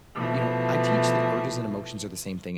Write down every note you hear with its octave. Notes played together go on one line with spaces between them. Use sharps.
B2 E3 F3 A3